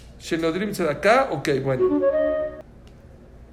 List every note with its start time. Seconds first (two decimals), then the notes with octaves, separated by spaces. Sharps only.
1.78 F#4
1.90 D4
2.01 C#5
2.12 D#5